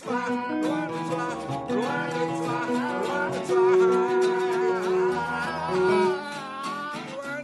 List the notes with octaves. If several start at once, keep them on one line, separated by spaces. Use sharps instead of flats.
B3
B3
D#4
E3
E3
C#3
D#2
C#3
B3
E3
E3
C#3
C#3
B3
F#2
F#2
C#3
F#4
F#3
B3
F#4
F#4
F#4
F#3
E2
E2
E2
E2
F#3
G#3